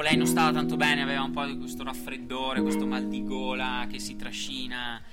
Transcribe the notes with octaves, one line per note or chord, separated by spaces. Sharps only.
E3 B3 F#4
G#3 D#4 A#4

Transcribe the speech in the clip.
lei non stava tanto bene, aveva un po' di questo raffreddore, questo mal di gola che si trascina.